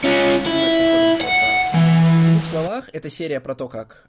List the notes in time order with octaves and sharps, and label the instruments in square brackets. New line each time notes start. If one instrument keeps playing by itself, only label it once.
[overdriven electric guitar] C#4 F4
E4
F#5
E3